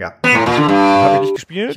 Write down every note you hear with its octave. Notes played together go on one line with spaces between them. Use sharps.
B3
A2
A#2
D3
G2